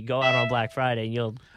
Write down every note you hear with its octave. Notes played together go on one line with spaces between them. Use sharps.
E5